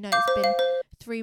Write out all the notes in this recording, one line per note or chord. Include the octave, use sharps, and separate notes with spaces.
F5 D6 G6
C5
F5
C5